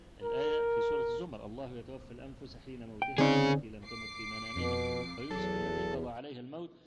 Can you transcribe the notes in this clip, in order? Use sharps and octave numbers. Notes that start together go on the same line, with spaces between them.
A#4
G5
D3 C4 C#4 D#4 G#4
D6 C7
F2 B2
E2 F#3 A4